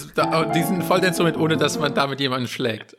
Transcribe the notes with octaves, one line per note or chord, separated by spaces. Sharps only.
E3 G5 A5
A3
F5 G5
C#4
E3
E3
A3
A2
F3
A#3